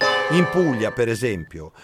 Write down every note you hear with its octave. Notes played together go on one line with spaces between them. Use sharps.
C3 B3 G#4 C5 D5 A6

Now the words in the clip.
In Puglia, per esempio,